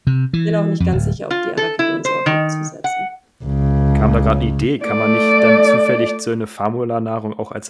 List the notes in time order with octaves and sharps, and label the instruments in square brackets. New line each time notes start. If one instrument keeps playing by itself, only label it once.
[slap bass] C3
E3
F2
D1
[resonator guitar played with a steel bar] F4
A4
E4
C5
D#3
F#5
[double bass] C#2 C#3
[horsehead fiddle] A3 D5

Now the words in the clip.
bin auch nicht ganz sicher, ob die Arachidonsäure zusetzen. Kam da gerade eine Idee, kann man nicht dann zufällig so eine Formularnahrung auch als